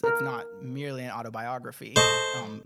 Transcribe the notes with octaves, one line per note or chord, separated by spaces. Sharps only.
A#4
A4 C5 D#5 A5 C#6